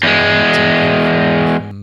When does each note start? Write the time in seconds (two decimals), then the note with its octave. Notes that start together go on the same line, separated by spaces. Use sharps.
0.03 E2 G#3